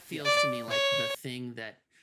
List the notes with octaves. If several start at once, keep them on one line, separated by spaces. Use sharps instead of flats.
D5
C#5